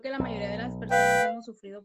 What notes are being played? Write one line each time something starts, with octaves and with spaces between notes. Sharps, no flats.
B1
B4 F5 G5